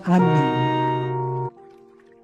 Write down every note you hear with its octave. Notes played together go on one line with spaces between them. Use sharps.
C3 D#4 F#4 A#4 A#5